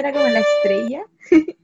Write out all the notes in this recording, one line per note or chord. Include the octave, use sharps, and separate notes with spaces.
D5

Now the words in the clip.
era como la estrella,